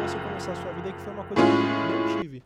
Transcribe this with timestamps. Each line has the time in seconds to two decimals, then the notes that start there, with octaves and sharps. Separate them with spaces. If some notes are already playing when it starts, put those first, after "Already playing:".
Already playing: F#1 F2
1.36 A2 G#3 C#4 F4 G#4